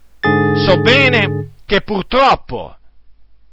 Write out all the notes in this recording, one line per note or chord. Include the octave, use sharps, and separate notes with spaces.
G#2 D3 G#4 A6